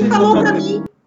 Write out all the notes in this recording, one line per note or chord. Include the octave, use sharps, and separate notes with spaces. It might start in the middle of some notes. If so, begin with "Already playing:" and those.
Already playing: A#2 G#3 B3
D#3 G3 C#4 E4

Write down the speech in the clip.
Ele falou para mim.